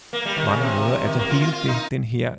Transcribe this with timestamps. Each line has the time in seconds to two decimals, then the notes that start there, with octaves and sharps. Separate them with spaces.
0.13 A#3
0.26 G3
0.37 D#3
0.48 C#3
0.60 C3
1.06 D#3
1.18 A#3
1.30 F4
1.41 F4
1.53 F4
1.68 D#4